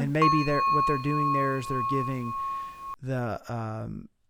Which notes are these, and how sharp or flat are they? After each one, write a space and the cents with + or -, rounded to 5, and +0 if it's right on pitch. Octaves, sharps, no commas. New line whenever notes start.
C#6 -25